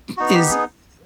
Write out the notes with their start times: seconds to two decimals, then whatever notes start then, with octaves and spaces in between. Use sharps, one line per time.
0.17 B3 D#4 F#4
0.33 G4
0.50 G#4